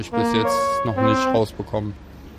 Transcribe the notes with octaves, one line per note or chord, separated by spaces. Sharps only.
A#3
C#5
C4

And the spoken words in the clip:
ich bis jetzt noch nicht rausbekommen.